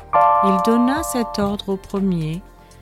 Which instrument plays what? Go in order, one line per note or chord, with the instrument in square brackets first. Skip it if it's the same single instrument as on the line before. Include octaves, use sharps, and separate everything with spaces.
[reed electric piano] D5 F5 A5 C6 D6